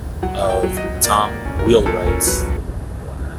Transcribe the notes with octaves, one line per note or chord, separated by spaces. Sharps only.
F#3 F#5
A#2
G5
F#3
D#5
F#3
A#3 D5
A#3
C#4
A#4
F#3
A#2 A4
C#4 A#4
F#3 B4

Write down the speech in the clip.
of Tom Wheelwright's